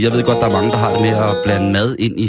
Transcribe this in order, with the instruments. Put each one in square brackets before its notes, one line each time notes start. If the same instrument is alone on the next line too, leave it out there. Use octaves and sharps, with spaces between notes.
[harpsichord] A#1 D5
A#2 A#5
B5
G#3 A#5
G#3 A#5
A#2
A#5
G#5
A#1
B3
F3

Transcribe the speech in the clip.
Jeg ved godt, der er mange, der har det med at blande mad ind i